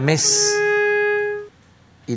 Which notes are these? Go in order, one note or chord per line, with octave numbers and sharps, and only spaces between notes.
G#4